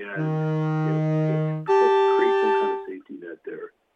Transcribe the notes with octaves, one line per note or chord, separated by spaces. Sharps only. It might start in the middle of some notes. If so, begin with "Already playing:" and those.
D#3
G4 A5